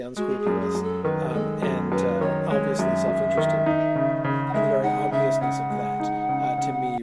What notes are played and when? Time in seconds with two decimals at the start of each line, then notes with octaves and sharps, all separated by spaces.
0.17 G#3 F#4
0.39 G#4
0.47 F#2
0.61 G#4
0.75 F#2
0.83 A4
1.04 D#3 B4
1.29 B4
1.34 G#3 A4
1.63 F#2 A4
1.91 F#2 B4
2.21 D#3 C#5
2.50 G#3 C#5
2.79 F#2 E5
3.08 F#2
3.37 D#3
3.66 D#4
3.95 C#3
4.24 C#3
4.49 F#5
4.54 G#3 E5
4.83 D#4 F#5
5.12 C#3 E5
5.41 C#3 F#5
5.70 G#3
6.00 D#4
6.29 C#3
6.58 C#3